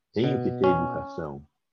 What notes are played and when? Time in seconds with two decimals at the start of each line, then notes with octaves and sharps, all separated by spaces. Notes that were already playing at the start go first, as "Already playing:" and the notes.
0.24 B2
0.64 C#4